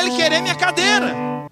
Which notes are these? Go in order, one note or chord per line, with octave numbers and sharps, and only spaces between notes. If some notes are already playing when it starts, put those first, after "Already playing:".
Already playing: B3
D3
D3
B3
D3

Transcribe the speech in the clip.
ele querer minha cadeira.